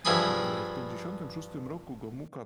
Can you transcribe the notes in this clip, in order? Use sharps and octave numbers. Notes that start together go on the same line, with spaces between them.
G2 F3 E4 G#4 B5 D#6